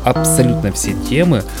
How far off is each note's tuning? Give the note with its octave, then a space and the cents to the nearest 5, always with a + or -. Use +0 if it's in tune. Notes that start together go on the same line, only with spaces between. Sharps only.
D#3 +45 E5 +30
B3 -25 D4 +0